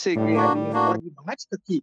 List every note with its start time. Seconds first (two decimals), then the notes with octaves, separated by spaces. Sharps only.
0.15 A2 G3
0.34 A#3 D4 F#4
0.53 A2 G3
0.73 A#3 D4 F#4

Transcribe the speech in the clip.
seguir a linha pragmática que,